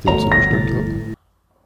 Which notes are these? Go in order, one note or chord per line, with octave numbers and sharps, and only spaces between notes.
G1 D2 F3 A3 F#4 C#5 A#5
A#6
A2 A6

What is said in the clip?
dem zugestimmt habe.